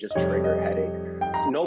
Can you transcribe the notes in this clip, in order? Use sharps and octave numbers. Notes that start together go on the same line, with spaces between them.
D#5
F2 C3 G3 C#5
D#5
G5
A#5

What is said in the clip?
just trigger a headache. So no